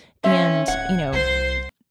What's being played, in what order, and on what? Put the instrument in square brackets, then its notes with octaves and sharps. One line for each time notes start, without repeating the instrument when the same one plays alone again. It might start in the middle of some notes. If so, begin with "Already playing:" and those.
[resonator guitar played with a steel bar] C4 E5 [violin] C#4
[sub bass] D1 [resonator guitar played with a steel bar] F#5 [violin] G#6
[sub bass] C2 [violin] C5 C6